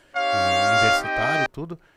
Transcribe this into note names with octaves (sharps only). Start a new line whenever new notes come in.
C4 D#4 G4 C#5 F5
D#5 G5